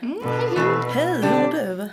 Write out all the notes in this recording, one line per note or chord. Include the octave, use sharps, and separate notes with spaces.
B2 D3
B2 E3 A3 C4
D3 G3 D4 G4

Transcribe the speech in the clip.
Mm, hej hej! Hej, hur mår du?